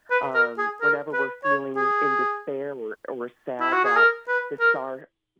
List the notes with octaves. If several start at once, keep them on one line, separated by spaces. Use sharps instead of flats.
B4
A#4
G#4
A#4
B4
C#5
G#4
E4
F#4
G#4
A#4
B4
A#4